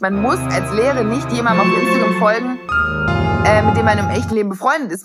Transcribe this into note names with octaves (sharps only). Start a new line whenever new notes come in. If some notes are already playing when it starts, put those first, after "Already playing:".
D#2 C3 E4 D#6
F3 F#3 A3 C5 A5 C#6
G#1 D#2 D#6 F6
F#2 A#2 E3 F4 G#5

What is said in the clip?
Man muss als Lehre nicht jemandem auf Instagram folgen, äh, mit dem man im echten Leben befreundet ist.